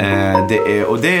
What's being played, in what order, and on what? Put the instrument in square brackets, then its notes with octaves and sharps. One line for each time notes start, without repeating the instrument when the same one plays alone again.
[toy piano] E4
C#5 A#5
A#4
C#5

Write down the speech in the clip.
Eh, det är, och det